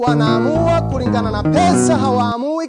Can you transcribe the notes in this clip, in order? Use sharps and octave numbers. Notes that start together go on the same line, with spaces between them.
D3
A#2
A1
F1
G#2
D1
D#3
F#2
B2
G#2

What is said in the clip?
wanaamua kulingana na pesa hawaamui